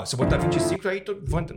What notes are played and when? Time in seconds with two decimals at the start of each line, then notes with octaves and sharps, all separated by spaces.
0.21 G1 F2 D3 E4
0.38 F3 F4
0.54 E4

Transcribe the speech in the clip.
Ah, se eu botar 25, aí tô, vou entrar.